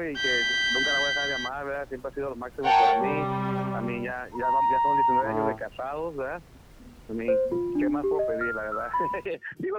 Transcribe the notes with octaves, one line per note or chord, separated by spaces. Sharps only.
G6 B6
A#4 C#5 F#5 G5 A5
C3 G3
A#5
A2
C5
F4
D4
G4
D#5
F6
E6
B5